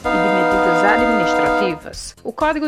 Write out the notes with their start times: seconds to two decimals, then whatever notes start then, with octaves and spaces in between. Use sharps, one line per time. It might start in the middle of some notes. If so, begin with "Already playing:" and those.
0.05 B3 D#4 F5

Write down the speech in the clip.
e de medidas administrativas, o Código